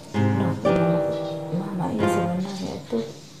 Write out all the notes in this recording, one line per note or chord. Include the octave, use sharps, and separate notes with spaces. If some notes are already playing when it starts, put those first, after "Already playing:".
G#2 C3
D#3 E3 G4 D5
G2 F3 G#3 F4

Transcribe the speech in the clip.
loh mama mama ini sebenarnya itu